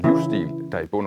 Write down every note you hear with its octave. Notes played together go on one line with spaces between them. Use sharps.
C#3 E3 E4